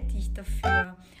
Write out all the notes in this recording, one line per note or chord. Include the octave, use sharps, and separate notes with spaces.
A1
G1
E2 A4 F#5 G5